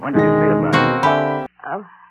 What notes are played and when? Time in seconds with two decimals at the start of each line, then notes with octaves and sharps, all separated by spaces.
0.14 E1 D#3 G#3 A#6
0.73 B2 A#3 C4 F#4
1.03 D3 G4 E5 G#5 B5